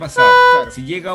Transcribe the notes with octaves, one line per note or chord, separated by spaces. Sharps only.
B4